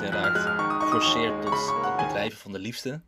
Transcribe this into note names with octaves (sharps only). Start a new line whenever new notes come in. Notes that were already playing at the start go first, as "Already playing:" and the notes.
Already playing: F2 D#3 F#6
F2 F#6
F6
G#3 F#6
F6
D#3 C#6
D#6
D#4 C#6
D#6
D#2 C#6
G#3
C#6
C#3 B5
C#6
A#3
F#5
D#2 G#5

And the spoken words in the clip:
in raakt, forceert tot het bedrijven van de liefde.